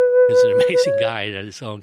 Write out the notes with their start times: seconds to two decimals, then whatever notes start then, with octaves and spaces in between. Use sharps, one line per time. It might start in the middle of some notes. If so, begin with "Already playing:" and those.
Already playing: B4
0.72 B4
0.84 C#5